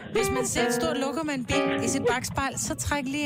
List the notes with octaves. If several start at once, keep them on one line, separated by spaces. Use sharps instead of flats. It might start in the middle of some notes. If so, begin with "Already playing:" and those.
G4
A#3 B3
C#4 G4 C#5 D#5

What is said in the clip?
Hvis man ser et stort lukker med en bil i sit bagspejl, så træk lige